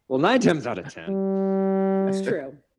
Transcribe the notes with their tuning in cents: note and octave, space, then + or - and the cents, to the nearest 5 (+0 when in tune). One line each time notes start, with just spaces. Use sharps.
G3 -25